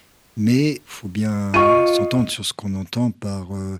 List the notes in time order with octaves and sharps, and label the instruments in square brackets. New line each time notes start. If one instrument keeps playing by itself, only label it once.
[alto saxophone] F4 [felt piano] D#5 C#6 D#7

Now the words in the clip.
Mais il faut bien s'entendre sur ce qu'on entend par